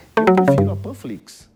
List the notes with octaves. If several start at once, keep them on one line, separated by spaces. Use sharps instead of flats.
A3
F#3
F#3
C#3
G2